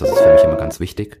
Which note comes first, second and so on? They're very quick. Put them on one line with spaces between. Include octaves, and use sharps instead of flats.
C5 F4 A#4 C#5 E4